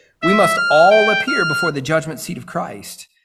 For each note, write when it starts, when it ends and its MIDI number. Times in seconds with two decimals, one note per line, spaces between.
0.22 0.56 76
0.57 0.89 89
0.90 1.21 79
1.27 1.69 89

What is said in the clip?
We must all appear before the judgment seat of Christ,